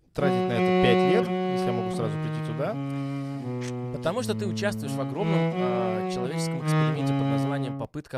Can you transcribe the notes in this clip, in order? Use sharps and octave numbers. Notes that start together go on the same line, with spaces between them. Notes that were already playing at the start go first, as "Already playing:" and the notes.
F#3
F#3
F#3
D#3
C#3
B2
A2
C#3
E3
F#3
E3
D#3
C#3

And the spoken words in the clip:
тратить на это 5 лет, если я могу сразу прийти туда? Потому что ты участвуешь в огромном а, человеческом эксперименте под названием попытка